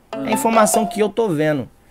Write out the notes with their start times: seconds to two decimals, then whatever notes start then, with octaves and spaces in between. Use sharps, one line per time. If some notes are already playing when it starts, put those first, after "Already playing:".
0.13 A3
0.32 A5
0.53 B4 E5 F#5
0.74 F5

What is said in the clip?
É a informação que eu tô vendo.